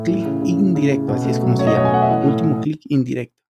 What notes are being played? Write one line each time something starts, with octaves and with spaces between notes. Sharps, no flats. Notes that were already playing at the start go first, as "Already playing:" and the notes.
Already playing: A2
E3
C#3
C#3
C#3
C#3
C#3
B2
A3
F#3
A3 C#5
D#5
B2 C#5
G#5
A3 F#5
E5
E3 D#5
A2
E3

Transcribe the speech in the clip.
clic indirecto, así es como se llama, último clic indirecto.